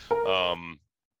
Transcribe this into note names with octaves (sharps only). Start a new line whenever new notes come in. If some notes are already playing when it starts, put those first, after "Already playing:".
A#4